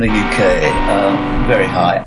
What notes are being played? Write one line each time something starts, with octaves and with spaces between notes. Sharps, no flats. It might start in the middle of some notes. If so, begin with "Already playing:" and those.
A#3 C4 F#4 G4 A#4
G2 B2 D3 F#4 A#5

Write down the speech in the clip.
the UK, uh, very high,